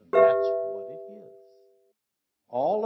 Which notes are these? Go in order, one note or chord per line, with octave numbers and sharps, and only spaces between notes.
G4 B4 E5